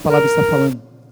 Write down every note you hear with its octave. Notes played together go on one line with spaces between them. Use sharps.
A#4